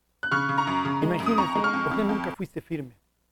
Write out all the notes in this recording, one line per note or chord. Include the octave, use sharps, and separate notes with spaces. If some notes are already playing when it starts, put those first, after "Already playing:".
F#6
C#3 C#6 F6
C#3
A#5 C#6
F#2
C#3
G#3
F#2
D#6
F2 A#5 C#6
G#3
C#6 F6
F2
F2
F2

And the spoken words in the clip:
Imagínense, ¿por qué nunca fuiste firme?